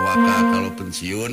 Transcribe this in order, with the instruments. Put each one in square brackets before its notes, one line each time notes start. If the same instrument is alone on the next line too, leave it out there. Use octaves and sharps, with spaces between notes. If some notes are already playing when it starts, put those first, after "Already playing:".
Already playing: [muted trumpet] C5
[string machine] A#3